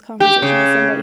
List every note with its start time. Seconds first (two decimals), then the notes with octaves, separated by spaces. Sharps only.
0.20 G4
0.42 C#3